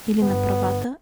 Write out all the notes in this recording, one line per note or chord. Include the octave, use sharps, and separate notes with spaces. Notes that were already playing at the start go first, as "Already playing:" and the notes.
G1 B3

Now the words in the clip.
или на правата